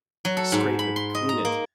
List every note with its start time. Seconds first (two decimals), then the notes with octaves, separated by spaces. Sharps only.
0.25 F#3
0.37 A4
0.52 G#2
0.79 B5
0.96 C6
1.15 D#5
1.29 A#5
1.45 A#3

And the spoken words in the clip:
scrape it, clean it,